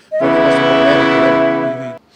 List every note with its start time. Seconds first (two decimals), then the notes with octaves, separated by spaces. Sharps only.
0.12 D#5
0.20 C#3 E3 B3 E4 E5